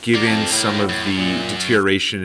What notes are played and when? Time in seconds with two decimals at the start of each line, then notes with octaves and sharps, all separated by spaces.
0.15 A#3 G4 D5
0.27 F2 A5
0.51 A2
0.89 F#2
1.16 A#2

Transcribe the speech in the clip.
given some of the deterioration